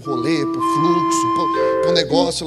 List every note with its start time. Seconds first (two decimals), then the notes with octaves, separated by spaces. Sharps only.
0.05 E4 D6
0.60 C6
1.54 G4 A4 C5
2.10 C#4 B4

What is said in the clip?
rolê, para o fluxo, para o negócio